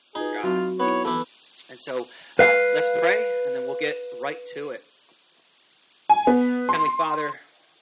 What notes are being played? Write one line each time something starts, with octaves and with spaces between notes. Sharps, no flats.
D#4 F4 F#4 G#4 B4
F#3 C4 F4 F#4 C#6
B3 D#4 E4 C#5
E3 A3 B3 E4 B4 D6
B4 F5
G#5
B3
C6